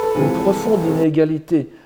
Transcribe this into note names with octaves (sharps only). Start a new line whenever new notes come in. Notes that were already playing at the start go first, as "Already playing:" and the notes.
Already playing: A4 B4
F2 C3 E3 G#3 C4
D#3 G#3 C4 D#4